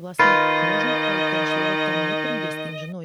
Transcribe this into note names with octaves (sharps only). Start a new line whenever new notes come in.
D#3 F4 B4 D#5